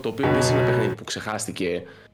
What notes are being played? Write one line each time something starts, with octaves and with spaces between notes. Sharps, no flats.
C#2 B2 F#3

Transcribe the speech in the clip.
το οποίο επίσης είναι ένα παιχνίδι που ξεχάστηκε